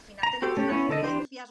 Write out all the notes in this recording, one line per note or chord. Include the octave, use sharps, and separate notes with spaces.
A#5
F#4 G4 A4 C5
A3 C#4 G4
B3 C#4 E4 C#5
D3 A4 D#5
E3 D4 G4 C5 C6